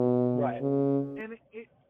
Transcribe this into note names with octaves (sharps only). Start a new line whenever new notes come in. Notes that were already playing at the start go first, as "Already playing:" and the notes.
Already playing: B2
C#3